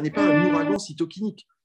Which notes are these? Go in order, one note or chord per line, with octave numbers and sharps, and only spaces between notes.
D4